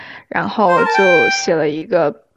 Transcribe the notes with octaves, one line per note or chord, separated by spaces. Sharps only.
C5
A#4
A5
G5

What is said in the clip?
然后就写了一个。